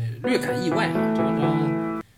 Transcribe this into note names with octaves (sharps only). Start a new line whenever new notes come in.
B3
B3
E3
A3
E3
E3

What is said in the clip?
略感意外啊，这文章